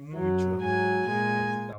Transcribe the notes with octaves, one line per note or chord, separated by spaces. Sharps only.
F#2 F#3
G#2 F#3 G#5
A#2 G#3 G#5